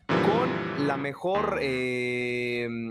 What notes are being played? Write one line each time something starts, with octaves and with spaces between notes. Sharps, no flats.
F#2 A#2 D3 E3 F3 G3
D#2